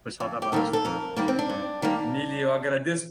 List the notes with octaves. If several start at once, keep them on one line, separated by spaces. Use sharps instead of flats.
F2
G4
D#3 G3 A#3 A4
A4
F2 A#4
D#3 G3 A#3 D4
C4
D4
G2
D#3 G3 A#3